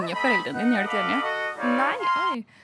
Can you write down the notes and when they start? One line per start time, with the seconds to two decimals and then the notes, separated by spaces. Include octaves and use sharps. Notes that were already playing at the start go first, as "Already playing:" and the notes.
0.14 A3 C4 D#5 B5
0.54 D#4 B4 D#5 F#5
0.85 A4 D#5 F5 F#5 B5 D6
1.22 F#4 A4 D#5
1.57 G3 C4 D#4 C#5 D5 F5
2.00 F5 G#5 A#5 C6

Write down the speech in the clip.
ringer foreldrene dine, gjør de ikke det mye? Nei. Oi.